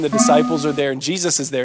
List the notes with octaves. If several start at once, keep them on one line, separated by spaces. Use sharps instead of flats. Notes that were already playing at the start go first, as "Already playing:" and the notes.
A3
B3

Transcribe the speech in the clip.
The disciples are there and Jesus is there.